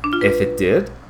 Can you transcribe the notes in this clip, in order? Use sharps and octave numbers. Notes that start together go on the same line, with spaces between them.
D4
F4
B4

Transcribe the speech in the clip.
If it did,